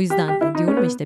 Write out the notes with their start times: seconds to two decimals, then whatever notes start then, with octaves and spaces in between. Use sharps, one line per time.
0.10 G4
0.28 G4
0.41 E4
0.55 D#4
0.68 C#4
0.77 B3